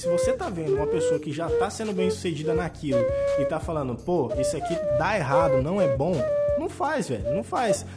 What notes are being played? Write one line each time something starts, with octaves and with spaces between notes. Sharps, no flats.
C5
G4
G#4
A4
A#4
B4
A#4
A4
A#4
C#5
C5
C#5
D#5
D5
F5
E5
D#5
D5
C5
C#5
C5
C#5
D#5
D5
D5
D5